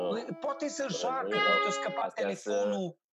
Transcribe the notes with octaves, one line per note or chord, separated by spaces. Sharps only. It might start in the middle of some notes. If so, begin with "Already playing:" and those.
Already playing: E4
C#4 G#4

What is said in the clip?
Poate să joacă, poate o scăpa Astea telefonul,